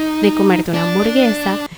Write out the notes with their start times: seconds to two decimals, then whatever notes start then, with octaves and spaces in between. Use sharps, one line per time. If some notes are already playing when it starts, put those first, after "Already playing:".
Already playing: D#4
0.74 D4